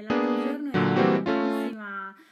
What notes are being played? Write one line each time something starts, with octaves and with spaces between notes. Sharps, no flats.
A#3 B3 D4 G#4
A#2 D3 F#3
E3 G3 A#3 C4 F#4 G4
A3 C#4 F4